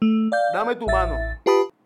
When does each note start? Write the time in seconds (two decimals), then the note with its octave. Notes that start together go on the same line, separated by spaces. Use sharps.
0.02 A3
0.32 D5 F5 G6
0.87 A1 E5 A6
1.46 F4 G4 B4 A5 B5 D#6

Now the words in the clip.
dame tu mano